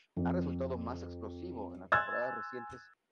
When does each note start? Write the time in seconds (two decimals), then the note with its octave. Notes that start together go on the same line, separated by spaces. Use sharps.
0.16 F2
1.92 G#5 C6 E6 F#6 G#6 A6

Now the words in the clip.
ha resultado más explosivo en las temporadas recientes